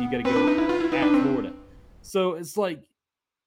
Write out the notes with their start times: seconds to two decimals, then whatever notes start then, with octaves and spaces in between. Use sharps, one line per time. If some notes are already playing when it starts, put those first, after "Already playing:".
Already playing: B3
0.25 C4 B4
0.36 D4
0.47 D#4
0.58 E4 B4
0.69 F4
0.80 E4
0.92 D#4 B4
1.02 D4
1.14 C4